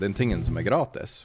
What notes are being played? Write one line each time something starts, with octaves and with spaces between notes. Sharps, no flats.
A2
B2
B2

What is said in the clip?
Den tingen som er gratis.